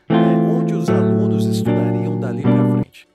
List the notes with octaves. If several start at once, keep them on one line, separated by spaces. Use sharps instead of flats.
E3 A3 C4 F4
A2 F#3 A3
A#2 F#3 A#3 D4
B2 G3 A#3 D4